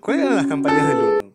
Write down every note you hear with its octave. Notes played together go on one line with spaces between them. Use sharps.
C#4
F#4
F#4
C#4
F4 A4
B4
G#4